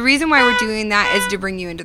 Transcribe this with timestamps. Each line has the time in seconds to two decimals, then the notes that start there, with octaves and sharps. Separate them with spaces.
0.37 B4
1.04 B4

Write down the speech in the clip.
reason why we're doing that is to bring you into